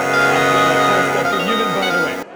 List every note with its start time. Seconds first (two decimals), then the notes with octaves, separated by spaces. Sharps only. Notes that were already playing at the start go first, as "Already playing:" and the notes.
Already playing: F#2 C#3 G#3 B3
0.13 F5
0.35 D#5
1.23 F#2 F3 B3 F5
1.31 D#5
1.39 C#5
1.47 D#5
1.82 F#5
1.89 F5